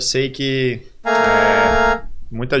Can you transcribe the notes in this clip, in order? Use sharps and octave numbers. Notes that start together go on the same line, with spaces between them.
A3 A#3 F5 G#5 A#5